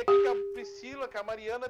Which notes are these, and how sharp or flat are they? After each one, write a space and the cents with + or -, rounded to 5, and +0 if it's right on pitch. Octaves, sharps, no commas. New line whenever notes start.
G4 +30